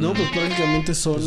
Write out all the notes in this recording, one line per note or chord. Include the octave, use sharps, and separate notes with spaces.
C4
C#4
F4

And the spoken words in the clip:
No, pues prácticamente son.